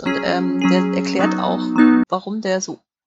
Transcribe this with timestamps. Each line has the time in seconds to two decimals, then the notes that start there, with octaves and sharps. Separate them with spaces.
0.06 F#3 C#4 G#4
0.61 F#3 C#4 G#4
1.19 F#3 B3 D#4
1.76 F#3 B3 D#4